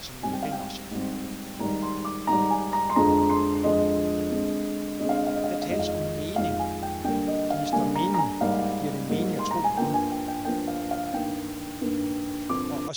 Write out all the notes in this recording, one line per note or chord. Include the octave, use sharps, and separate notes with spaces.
G#2 G3 C4 G#5
G5
F5
G5
G#2 G3 C4
G#2 D#3 G3 A#5
C6
D6
G#2 D#3 G3 A#5
G#5
A#5
C6
F2 D3 F3 G#3 A#5
C6
F2 D3 F3 G#3 D#5
D3 G#3 C4
D3 G#3 C4 D#5
F5
D#5
F5
D#5
F5
D#5
F5
F2 D#3 G#3 D#5
F5
D#5
F2 D#3 G#3 F5
G#5
G5
D3 G3 A#3 G5
D#5
F5
D3 G3 A#3 G#5
A#5
A#5
G#5
G#2 G3 A#3 F5
G#2 G3 A#3
C6
A#5
G#5
G2 F3 A#3 G5
G#5
G5
G5
G2 F3 A#3 G5
F5
F5
G2 D#3 A#3 G5
G2 D#3 A#3
G2 D3 F3 C4 D6